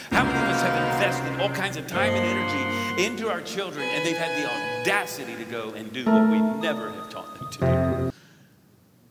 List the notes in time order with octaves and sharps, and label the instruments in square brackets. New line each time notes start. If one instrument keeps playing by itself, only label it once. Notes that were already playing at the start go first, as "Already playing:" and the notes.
[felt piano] C#2 [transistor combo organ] C3 [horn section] A#3 [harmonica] B3 D#4 F#4
[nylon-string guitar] G2 F3 D#5 [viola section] A#3 [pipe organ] F#5 C6
[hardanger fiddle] B4 G#5
[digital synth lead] A3 [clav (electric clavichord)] A4 A#4
[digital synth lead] D#6
[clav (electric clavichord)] F2 C3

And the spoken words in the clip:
How many of us have invested all kinds of time and energy into our children and they've had the audacity to go and do what we never have taught them to do?